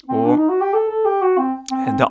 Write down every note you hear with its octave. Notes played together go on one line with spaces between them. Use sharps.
C4
D4
D#4
F#4
G4
A4
A4
G4
F#4
C4
C4
C4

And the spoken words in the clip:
og det